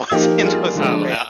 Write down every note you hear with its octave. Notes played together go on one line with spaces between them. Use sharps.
F3 A#3 D#4 G4
G3 A#3 F4 G#4
D3 F3 G#3 D4